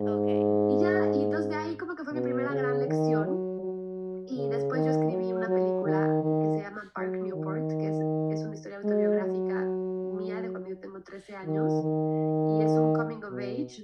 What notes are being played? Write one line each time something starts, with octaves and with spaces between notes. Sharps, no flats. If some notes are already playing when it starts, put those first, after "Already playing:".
Already playing: G#2
B2
C#3
D#3
F#3
F#3
C#3
D#3
F#3
F#3
D#3
D#3
F#3
D#3
G#3
F#3
D#3
D#3
B2